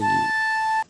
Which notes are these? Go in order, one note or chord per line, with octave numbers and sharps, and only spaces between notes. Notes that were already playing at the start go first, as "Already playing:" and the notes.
A5